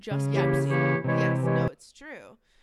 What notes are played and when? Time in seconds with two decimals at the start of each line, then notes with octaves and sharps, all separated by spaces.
0.11 C#3
0.29 E3 A#3 E4 G4 C#5
0.67 E3 A#3 E4 G4 C#5
1.04 C3 E3 G#3 E4 G4 C#5
1.41 E3 G#3 E4 G4 C#5